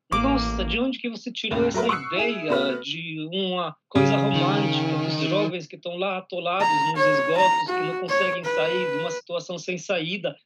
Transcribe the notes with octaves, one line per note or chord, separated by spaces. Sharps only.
A1 A#3 D6
D#2 A2 C#3
F#3 A3 A#4 B4
C#6 D#6 E6 F#6 C7 C#7
E4 G#4
A3 B3 F#4 B4 F6
C#3
D#3
A#5
C#5
A#5
F#4
C#5
B4